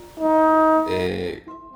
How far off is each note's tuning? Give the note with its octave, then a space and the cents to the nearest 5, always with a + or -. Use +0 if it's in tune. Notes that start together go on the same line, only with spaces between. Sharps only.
D#4 +25